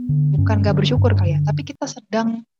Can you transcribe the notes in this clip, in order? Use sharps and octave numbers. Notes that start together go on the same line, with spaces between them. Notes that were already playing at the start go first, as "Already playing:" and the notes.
Already playing: B3
D3
G2 C#4
D3
G2
D3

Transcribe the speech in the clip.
bukan gak bersyukur kali ya tapi kita sedang